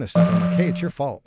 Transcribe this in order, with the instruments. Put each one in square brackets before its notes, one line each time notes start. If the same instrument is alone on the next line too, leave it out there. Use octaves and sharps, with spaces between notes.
[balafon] F3